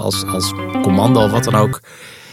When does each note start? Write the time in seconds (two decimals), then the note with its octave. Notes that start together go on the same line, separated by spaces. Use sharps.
0.13 G2 D6
0.28 G2 D6
0.43 G2 C6
0.59 F#3 C6
0.69 D6
0.75 C4
0.80 C6
0.89 G3
1.06 C4 D6
1.20 B1 F#6
1.35 C3 A6
1.51 C3 B6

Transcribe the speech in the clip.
als, als commando of wat dan ook.